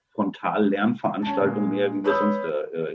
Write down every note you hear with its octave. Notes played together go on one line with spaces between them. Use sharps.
C#4 A5
A#2 G#3
B4 C#5 B5 D#6 E6 G6